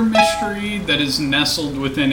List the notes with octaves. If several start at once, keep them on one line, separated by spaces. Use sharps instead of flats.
E5 G#5